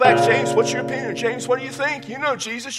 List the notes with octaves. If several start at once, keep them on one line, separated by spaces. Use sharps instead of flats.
A#2 C#3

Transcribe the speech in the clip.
Acts. James, what's your opinion? James, what do you think? You know Jesus,